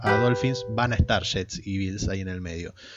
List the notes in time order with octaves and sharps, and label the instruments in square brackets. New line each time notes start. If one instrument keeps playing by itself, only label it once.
[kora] G4 B4